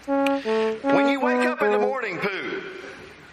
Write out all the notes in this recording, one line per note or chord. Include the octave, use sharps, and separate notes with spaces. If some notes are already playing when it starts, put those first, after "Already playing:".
C#4
A3
C#4
B3
G#3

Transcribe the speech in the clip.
When you wake up in the morning, Pooh,